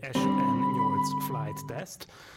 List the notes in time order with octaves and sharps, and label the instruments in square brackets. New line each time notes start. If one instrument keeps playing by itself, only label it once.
[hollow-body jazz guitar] D3 G3 C4 [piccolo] B5